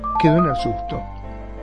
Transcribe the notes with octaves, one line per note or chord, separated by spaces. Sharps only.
D6
A5
E5
D#6
F5